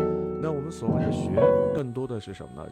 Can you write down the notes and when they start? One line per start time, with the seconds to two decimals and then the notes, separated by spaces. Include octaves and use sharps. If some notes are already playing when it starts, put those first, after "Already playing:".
Already playing: E2 D#3 F#3 A4
0.88 F#1 E2 D#3
1.37 C#5
1.42 B4